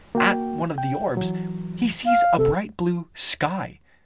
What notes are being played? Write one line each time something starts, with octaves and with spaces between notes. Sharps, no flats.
A#3 F#4 G5
G5
E3 F#3
F5
C3 A4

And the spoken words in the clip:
at one of the orbs, he sees a bright blue sky,